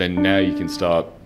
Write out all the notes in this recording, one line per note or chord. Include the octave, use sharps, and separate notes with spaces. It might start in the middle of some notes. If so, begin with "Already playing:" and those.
D4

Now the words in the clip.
then now you can start